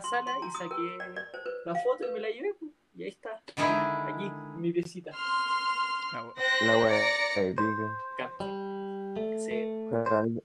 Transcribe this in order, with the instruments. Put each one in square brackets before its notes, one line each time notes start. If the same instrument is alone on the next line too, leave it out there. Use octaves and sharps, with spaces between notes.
[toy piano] C6
C6
A#5
D#6
A#4
D5
D5
C5
B4
F5
B4
[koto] D3 D#3 G#3 D#4 E4
[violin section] C6 F6
C5 G5 F#6 A#6
D5 A#5 A#6 C#7
[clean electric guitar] C5
G3
A3
A3
C5